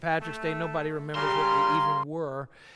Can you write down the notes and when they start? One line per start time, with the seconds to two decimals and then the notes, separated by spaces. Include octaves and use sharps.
0.20 A3
1.15 C#3 G3 A#4 F5 G#5 C6